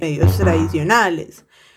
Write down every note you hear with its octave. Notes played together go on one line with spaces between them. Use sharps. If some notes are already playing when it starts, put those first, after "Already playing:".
F#2
F#2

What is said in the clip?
medios tradicionales,